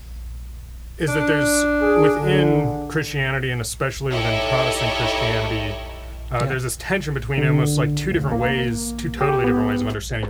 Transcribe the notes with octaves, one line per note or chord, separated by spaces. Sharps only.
D4
G#4
D3
D#4 E4 G4 A4 C#5 D#5
D3
D2
A#3
G4
B3